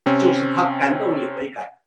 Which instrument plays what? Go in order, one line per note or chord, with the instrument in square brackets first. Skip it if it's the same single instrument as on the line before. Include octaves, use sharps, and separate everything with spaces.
[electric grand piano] C3 C4 C#4